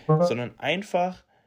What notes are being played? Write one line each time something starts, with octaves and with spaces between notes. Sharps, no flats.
D#3
F3